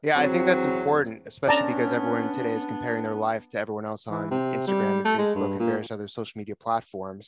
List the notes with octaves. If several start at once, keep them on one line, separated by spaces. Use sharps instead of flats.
E2 F#3 C4
B3 C#4 D4 D5 A5 A#5
E3
C3
G3
A3
G#3
G2
A#2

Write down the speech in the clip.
Yeah, I think that's important, especially because everyone today is comparing their life to everyone else on Instagram and Facebook and various other social media platforms.